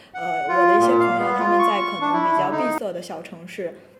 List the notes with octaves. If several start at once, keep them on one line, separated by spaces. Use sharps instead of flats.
F#5
F4
A#2
F5
B3
F4
C#6
D4
E4
D3
D#4